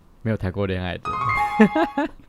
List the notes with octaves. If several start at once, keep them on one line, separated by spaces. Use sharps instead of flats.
D#6
C6
C#6
C7
G#5